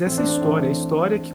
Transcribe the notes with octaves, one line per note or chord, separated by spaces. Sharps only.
A2 E3 C4
D4
C4
A2 E3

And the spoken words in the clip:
essa história, a história que